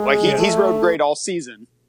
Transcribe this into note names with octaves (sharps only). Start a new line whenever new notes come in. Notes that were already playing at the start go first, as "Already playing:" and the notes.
Already playing: G#3
A3